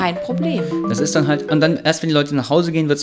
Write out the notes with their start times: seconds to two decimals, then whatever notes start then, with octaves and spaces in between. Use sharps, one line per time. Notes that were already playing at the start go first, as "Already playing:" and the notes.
0.16 D5
0.30 F3
0.42 E5
0.58 A#4
0.71 E4
0.84 G3
0.98 B4
1.15 F4
1.33 G#4
1.49 B4
1.63 C#5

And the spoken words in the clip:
kein Problem. Das ist dann halt, und dann erst wenn die Leute nach Hause gehen, wird es